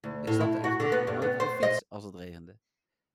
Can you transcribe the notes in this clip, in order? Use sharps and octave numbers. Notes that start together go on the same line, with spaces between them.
D2
A2
E4
F#4
D3
B3
G2
B3
C5
D#5